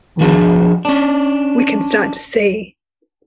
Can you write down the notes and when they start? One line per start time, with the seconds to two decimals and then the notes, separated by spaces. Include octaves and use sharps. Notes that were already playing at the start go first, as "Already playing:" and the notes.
0.21 F3 D4 F#4 G#4
0.85 C#4 D4